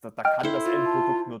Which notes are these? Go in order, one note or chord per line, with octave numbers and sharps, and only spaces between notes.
D#5 G5 F6
E4 A4 C5
F4
A5